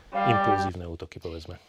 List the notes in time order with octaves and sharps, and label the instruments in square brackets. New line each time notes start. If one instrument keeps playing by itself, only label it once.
[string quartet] G3 [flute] F5
[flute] D5
G4